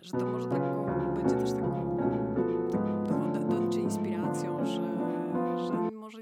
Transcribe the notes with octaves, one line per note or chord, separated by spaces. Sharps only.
B2 F#3 B3
C#3 F#3 C#4 F4 B4
D2 C#3 F3
B2 A3 C#4 F#4 B4
C#2 C#3 F3
C#2 B2 A3 C#4
F3 B3 F#4 A4
G#2 F3 B3
D3 F3 A3 C#4
A2 F3 B3 F4
G#2 F3 A3
D3 F3 B3 D4 F4
F3 A3 C#4
F3 B3 D4
F3 B3 F4
F3 A3 F4